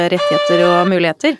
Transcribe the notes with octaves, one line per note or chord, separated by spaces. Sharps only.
D5